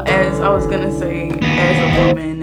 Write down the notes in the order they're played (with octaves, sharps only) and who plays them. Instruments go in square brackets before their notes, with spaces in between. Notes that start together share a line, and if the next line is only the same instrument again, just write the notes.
[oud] D3 E3 C#4
[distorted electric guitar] D#2 B3
[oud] D#4 E4 C5